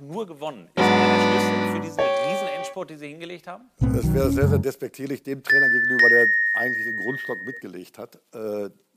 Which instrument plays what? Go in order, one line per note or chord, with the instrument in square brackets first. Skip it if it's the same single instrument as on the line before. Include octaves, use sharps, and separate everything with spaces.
[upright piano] G#2 F#3 [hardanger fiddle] B3 D4
[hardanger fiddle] G4 [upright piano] C#5
[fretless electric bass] B1 A2 B3 C4
B1 D#3 F#3
D#1 C#4
F#2 C#3 F#3 G#3
[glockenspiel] A6
A#6